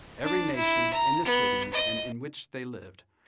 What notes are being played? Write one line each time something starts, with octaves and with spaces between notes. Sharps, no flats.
D4
E4
A#5
B3
D#5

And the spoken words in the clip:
every nation in the cities and in which they lived.